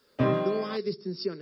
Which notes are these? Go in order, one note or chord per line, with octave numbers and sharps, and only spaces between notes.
C3 D#3 G3 C4 D#4